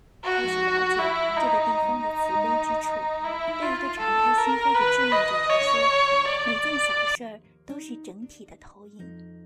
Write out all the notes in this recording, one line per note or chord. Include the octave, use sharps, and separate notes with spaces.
F#4
E4
D#4
D#4
E4
F4
A4
A#4
B4
D#5
C#5
D5